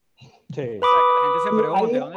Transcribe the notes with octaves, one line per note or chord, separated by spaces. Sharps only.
B4 B5 D6 D#6